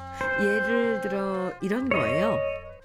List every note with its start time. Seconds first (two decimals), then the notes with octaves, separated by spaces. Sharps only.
0.21 C5
1.91 C#5 D#5